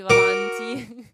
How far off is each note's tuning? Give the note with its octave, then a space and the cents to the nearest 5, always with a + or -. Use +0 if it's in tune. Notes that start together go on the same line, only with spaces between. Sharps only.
F#4 +0 A#4 +0 D6 +0